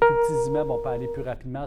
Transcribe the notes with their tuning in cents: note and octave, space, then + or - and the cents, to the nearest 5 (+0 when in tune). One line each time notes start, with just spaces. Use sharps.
A#4 +10